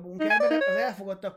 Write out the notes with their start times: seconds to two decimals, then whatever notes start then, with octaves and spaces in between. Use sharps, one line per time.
0.20 D#4
0.30 G#5
0.40 D5
0.50 D#4
0.61 C#5